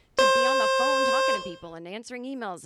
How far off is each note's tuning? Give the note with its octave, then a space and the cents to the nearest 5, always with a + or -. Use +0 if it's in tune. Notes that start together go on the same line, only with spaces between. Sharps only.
C5 +20